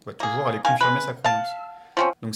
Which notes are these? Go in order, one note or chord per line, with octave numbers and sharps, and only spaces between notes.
A#3 G#4
D#3 F5 G#5
G#3 B4
F5 A5
F3 C4 C#4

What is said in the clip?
on va toujours aller confirmer sa croyance. Donc